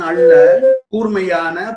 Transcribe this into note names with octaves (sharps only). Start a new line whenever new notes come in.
B4
C5
C5